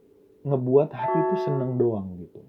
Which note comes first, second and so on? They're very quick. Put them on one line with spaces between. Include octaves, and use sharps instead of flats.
A5 E5 F#4